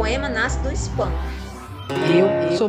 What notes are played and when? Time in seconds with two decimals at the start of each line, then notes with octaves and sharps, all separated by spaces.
1.89 C#3
1.96 F#3
2.02 G#3
2.08 F3